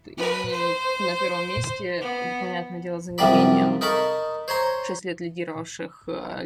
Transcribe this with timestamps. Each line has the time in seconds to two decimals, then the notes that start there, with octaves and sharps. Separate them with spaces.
0.18 B4
0.51 C5
2.01 B3
3.18 C2 F#2 C3 F3 D5 B5
3.81 D#4 A#4 A5 B5 C#6
4.48 C5 C#5 A#5 C6